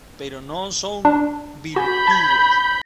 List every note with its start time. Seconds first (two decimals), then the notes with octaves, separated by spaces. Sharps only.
1.05 D4
1.76 F#4 G#5 B5 G6
2.07 A5 G#6